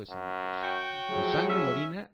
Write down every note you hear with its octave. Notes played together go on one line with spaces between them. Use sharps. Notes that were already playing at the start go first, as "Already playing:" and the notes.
F#2
F#4 C#5 G5
A2 F3 F#3 G#4
C#4 E5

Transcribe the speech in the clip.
esa mucosa. Pues sangre en la orina